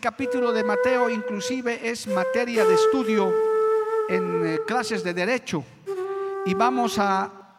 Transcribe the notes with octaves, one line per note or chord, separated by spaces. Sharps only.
B4
C5
A4
A4
G4
F#4
G4